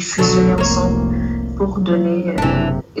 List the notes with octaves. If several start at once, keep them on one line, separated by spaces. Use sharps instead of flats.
F1 C2 B2 D3 F#3
A#3 C#5
F#3
F#1 C3 E3 D4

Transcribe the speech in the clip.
fusionné ensemble pour donner euh, Et